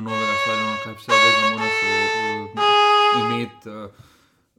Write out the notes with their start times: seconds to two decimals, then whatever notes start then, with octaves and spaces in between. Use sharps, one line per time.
0.10 C#5
1.10 C#5
1.59 A4
2.58 G#4